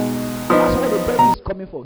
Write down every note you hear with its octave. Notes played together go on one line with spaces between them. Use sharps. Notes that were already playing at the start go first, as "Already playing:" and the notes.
Already playing: B2 G#3 D#4
F3 B3 D#4
B2 A#5